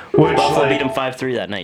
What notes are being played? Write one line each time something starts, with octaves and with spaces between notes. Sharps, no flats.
G#4
A5
G5
A5
E5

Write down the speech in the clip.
Which, Buffalo like, beat them five three that night.